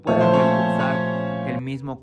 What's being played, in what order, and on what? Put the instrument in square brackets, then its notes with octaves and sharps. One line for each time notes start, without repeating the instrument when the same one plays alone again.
[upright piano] A#2 F3 A3 [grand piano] C#5
[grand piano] C5
C#4 C#5
C#4 C#5